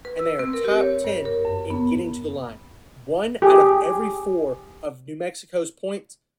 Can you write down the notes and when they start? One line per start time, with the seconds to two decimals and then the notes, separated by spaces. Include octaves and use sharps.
0.05 B4
0.19 E6
0.39 C4
0.53 A#4
0.65 G4
0.81 C#5
1.05 G2
1.25 A#4
1.45 F#2
1.70 B3
3.42 G4 G#4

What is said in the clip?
and they are top 10 in getting to the line. One out of every four of New Mexico's points